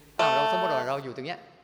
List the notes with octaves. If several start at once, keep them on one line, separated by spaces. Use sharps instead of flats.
A3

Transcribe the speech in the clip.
อ้าวเราสมมติว่าเราอยู่ตรงเนี้ย